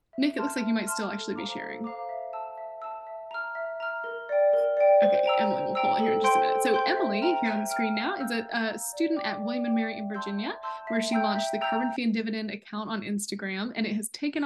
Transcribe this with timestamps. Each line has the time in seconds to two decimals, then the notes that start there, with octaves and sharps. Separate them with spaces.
0.13 E5
0.38 A5 C6 F6
0.63 E5
0.87 A5 C6 F6
1.12 A4
1.35 C5 F5 A#5 D6
1.60 A4
1.84 C5 F5 A#5 D6
2.09 E5
2.33 A5 E6
2.58 E5
2.82 A5 E6
3.07 E5
3.31 A#5 F6
3.55 E5
3.80 A#5 F6
4.04 A#4
4.29 D5 G5
4.53 A#4
4.77 D5 G5
5.02 C5
5.26 G5 A#5 E6
5.51 C5
5.75 G5 A#5 E6
6.00 A4
6.24 C5 G5 C6 G6
6.49 A4
6.73 C5 G5 C6 G6
6.96 E5
7.22 G5 A#5 F6
7.46 E5
7.70 G5 A#5 F6
7.95 F5
8.19 A#5 E6 G6
8.43 F5
8.67 A#5 E6 G6
8.93 D5
9.16 G5 D6
9.41 D5
9.65 G5 D6
9.89 E5
10.15 A5 C6 E6 G6
10.39 E5
10.63 A5 C6 E6 G6
10.87 E5
11.12 G5 A#5 E6 G6
11.36 E5
11.61 G5 A#5 E6 G6